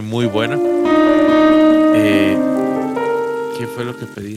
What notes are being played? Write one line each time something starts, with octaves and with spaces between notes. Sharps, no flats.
D4
F4
D4
D#4
D4
D#4
D#4
D#4
D4
C4
D#4
G4
A4
A#4